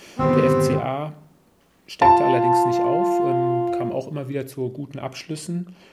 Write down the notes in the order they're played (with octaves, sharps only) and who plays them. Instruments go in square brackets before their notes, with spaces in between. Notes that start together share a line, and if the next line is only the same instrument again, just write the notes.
[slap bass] G1 A#2 D#3 [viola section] B3 G4 [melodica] C4
[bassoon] F4 [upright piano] A5